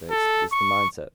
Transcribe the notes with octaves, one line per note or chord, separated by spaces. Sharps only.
A4
C#6